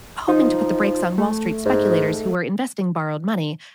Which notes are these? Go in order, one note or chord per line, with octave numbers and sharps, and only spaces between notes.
F3 D#4
A3
G#2